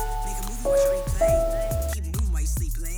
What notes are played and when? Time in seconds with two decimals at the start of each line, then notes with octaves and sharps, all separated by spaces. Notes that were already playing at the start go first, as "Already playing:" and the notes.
Already playing: A4 F#5
0.65 C#5
1.21 E5